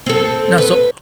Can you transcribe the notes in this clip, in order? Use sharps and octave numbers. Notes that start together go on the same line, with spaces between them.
C4 A4
B4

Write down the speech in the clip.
那时候